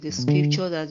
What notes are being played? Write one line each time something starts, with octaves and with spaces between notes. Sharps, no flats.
F#2
B2
D3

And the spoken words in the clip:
the scripture that